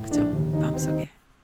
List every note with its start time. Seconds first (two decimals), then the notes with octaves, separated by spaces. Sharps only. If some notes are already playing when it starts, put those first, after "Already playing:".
Already playing: A2
0.11 A#1 D4
0.32 D#2
0.53 D#2 D#4
0.74 D#3 C4
0.86 D#4